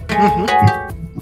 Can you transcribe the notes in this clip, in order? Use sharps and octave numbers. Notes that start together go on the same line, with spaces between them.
G#3 A3
F#4 G#4 C#5 G#5 B5
G4